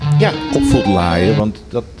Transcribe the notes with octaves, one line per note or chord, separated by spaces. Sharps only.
D3
A#4
D#4
C#4
C5
G5
B3
C#5
D3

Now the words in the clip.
Ja, op voelt laaien. Want dat